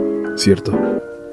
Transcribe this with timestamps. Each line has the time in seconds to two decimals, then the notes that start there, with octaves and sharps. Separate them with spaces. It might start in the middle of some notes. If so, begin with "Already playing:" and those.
Already playing: G#3 C#4 E4 G#4
0.72 F3 G#3 B3 D4 G4